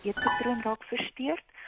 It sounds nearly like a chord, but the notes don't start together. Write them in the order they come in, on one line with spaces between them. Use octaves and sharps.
F#6 A6 B5 G#5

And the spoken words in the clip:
eetpatroon raak versteurd